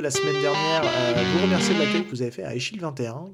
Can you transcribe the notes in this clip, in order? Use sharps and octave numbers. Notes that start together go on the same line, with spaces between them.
G4
G5 B5
F4 E5
F#2 F#3
G3 A#3
G#3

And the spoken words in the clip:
la semaine dernière, euh, vous remercier de l'accueil que vous avez fait à Echille 21,